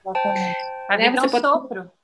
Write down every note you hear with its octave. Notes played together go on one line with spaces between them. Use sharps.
C5 G5 A5